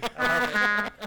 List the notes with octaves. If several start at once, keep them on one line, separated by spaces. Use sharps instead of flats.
B3
G#3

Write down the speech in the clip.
I love